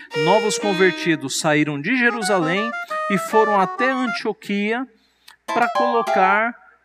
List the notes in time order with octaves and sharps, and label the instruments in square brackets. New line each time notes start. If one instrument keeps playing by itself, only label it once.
[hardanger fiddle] A#4
D#4
[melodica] G#4
F#5
C4
D5
F5
D#5
E5
D5
F#4
G4
C#6
F5
[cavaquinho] E4 C5 A5
[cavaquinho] E5 [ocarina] F5
[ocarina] D5 [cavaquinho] G5 G#5 C6
[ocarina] D6
[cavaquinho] G4 G#4 F5 [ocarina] E5
[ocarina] A5